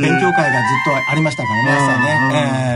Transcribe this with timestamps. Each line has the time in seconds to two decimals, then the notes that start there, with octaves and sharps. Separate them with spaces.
0.09 F#5
0.21 G5
0.32 G5
0.43 A5
0.54 A#5
0.64 B5
0.75 C6
1.43 B5
1.54 A#5
1.65 A5
1.76 B5
1.88 A5
1.98 A5
2.10 A#5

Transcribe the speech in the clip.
勉強会がずっとありましたからね朝ね、